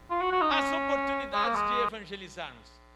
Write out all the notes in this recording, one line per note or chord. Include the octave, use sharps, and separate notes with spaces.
F4
F#4
F#4
D#4
C#4
G#3
A#3
G#3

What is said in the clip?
as oportunidades de evangelizarmos.